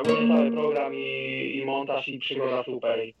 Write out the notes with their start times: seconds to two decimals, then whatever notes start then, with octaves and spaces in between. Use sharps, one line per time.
0.05 A#3 C#5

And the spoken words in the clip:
Ogólnie cały program i, i montaż i przygoda super.